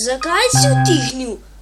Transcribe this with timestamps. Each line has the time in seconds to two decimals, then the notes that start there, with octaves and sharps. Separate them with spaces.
0.21 D#6
0.54 C3 G5 G#6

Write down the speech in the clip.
zakaj si utihnil?